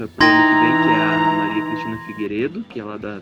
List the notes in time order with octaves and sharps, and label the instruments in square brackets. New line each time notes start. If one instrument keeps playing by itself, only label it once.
[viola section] E3 A#5 [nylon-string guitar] D#4 G5 [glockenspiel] C6 G#6 A#6